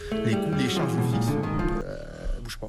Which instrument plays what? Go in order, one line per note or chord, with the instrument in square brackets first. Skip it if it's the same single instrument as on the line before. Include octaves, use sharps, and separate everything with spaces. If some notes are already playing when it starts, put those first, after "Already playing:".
Already playing: [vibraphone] G#4
[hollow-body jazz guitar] A3 [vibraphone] E4
[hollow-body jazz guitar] G3 [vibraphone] G#4
[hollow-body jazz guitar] G3 [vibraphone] C4
[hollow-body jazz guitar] F#3
[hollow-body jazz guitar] F3 [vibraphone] E4
[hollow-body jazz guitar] E3
[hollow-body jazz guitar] B2 [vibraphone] G#3
[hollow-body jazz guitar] A#2 [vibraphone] D#4
[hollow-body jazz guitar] D3
[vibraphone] D#4
[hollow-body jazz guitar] D#3
[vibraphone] D#4
[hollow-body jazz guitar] F3